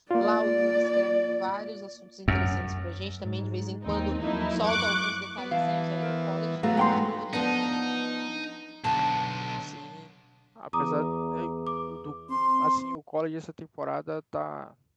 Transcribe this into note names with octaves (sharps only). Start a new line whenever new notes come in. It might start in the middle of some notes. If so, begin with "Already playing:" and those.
A#3 F4 D5
F#2
G#2
D#2 C4 D#4
F3 F#3 A3 A#3 D#4 E4
F#2 C#6 D6 F#6
B3
E3 B3 F5 A5
A#4 C5
F#3 A3 B3 F5 A#5
G#2 G5 C6
F3 B3 D4 D#4
B1 D3 A5
E2 A#5 D6 D#6
D6
C4 C6